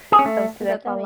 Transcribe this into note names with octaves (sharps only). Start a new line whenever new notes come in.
G#4
C#4
A3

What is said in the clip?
Então, se quiser Exatamente.